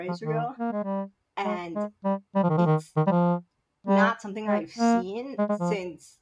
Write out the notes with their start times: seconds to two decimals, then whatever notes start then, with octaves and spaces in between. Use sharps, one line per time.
0.08 F3
0.23 D#3
0.59 A#3
0.72 G#3
0.84 G3
1.45 G#3
1.75 G#3
2.05 G3
2.35 G3
2.43 F3
2.50 D#3
2.58 F3
2.66 D#3
2.97 D#3
3.07 G3
3.11 F3
3.87 G3
4.48 G#3
4.79 A#3
5.39 G#3
5.49 G#3
5.60 F3